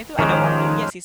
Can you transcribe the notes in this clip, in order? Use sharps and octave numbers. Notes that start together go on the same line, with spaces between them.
D#3 F3 G#3 C#4 D#4 G4